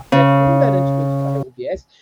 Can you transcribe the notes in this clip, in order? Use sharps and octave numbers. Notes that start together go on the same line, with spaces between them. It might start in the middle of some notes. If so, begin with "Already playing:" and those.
C#3